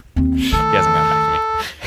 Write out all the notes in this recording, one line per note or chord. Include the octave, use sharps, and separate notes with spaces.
D#2 C4
D#3 A3 A4